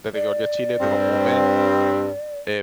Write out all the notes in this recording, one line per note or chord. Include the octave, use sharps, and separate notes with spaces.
D5
G2 C4